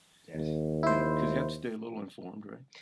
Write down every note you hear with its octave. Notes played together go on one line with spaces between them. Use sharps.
D#2
E4 C5